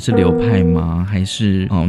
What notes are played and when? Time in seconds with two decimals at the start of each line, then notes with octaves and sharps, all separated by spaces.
0.12 B3 A#4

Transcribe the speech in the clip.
是流派吗？还是哦？